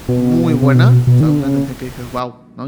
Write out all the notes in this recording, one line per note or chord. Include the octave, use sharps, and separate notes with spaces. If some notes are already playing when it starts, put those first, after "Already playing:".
B2
C3
B2
B2
D#3
D3
C#3